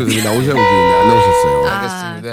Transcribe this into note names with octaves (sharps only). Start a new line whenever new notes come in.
B4 A#5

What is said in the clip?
선생님이 나오셔야 웃기는데 안 나오셨어요. 알겠습니다.